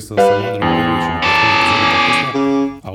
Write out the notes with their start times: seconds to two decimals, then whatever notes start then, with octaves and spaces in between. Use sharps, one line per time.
0.17 G3 B4 F5
0.62 E2 C4 G#4
1.22 C#4 A4 G#5 D6
2.34 C#3